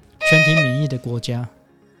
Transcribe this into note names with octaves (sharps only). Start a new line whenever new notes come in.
D#5